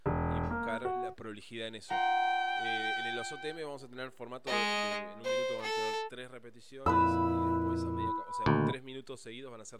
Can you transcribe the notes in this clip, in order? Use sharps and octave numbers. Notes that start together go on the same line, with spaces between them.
E1
A#3
F#4
F4 F#5 G5 A#5
G#3 D#5
C5
A4
F2 A#2 E4 B4 B5 E6
D2 A#2 D#3 A#3